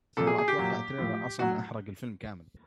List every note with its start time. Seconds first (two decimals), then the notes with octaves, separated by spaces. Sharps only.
0.17 A#2 F3 A4
0.27 G#4
0.38 G#4
0.48 G4
0.58 A#2 F#3
0.98 A2 F3
1.39 A2 F#3 F#4